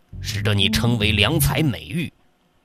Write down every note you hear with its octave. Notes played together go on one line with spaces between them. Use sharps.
F#1
G#2
A3
F#3
F2
C#3
B2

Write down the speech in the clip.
使得你成为良才美玉。